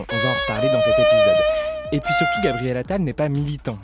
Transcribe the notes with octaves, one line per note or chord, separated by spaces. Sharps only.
C#5
D#5
F5